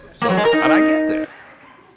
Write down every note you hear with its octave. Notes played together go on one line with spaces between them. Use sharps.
A#3
F#3
G#3
A#4
D#4